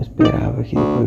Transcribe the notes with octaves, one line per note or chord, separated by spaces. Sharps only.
D#4 D5
D2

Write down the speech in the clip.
esperava que depois